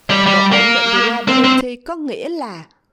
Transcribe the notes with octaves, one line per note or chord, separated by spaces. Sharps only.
G3
G3
A#3
C4
C4